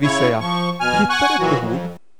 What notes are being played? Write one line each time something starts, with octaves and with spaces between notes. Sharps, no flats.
C#3 E4 C#5 C#6
F3 C#6
B2 G#5 F6
F#5 G#5 C#6 F#6
A#2 E3 F#3 F#4
F2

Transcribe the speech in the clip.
vi säga, hittar du ett behov?